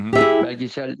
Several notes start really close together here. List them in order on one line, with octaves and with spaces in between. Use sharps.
G4 E5 G#4 E4